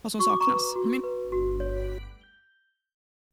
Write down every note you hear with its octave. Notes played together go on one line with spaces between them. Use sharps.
F#4 C#6
D6
A#5 C#6
B4
F#4
B4
F#4
C#5